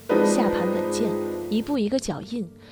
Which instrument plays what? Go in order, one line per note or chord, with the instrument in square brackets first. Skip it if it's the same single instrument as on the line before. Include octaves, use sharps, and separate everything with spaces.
[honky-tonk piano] F3 G#3 C4 D4 D#4 B4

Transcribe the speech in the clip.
下盘稳健，一步一个脚印，